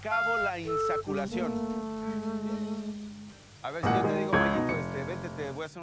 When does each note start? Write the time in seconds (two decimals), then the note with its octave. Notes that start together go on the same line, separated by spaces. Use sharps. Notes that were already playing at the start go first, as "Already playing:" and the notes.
0.11 F5
0.65 A4
1.07 G3 G4
1.30 A3 A#3
2.04 G#3
3.83 A1 A#2 G#3 F#5
4.04 D#3 G#3
4.33 C#2 G#3 C#5 G#6
4.53 B2 D#4
4.69 F1 C#7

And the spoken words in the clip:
cabo la insaculación. A ver, si yo te digo, Mayito, este, vente, te voy a hacer